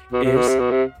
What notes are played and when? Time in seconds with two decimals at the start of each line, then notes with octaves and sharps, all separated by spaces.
0.12 B2
0.24 C3
0.36 B2
0.48 C3
0.59 B2
0.71 C3